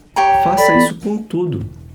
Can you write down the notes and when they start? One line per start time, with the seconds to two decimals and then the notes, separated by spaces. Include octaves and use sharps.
0.16 G4 C#5 A#5
0.57 A4 D5 B5
0.74 B3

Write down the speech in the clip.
Faça isso com tudo,